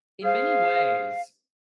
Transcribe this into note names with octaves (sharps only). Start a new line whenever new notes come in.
G#4 C5 F5